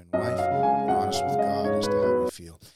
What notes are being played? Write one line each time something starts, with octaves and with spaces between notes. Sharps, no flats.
F#2 D#5
F5
C#3 G#3
G#5
F#2 F#5
F5
C#3 G#3
D#5
G#2 C#5
B4
F#3 B3 B4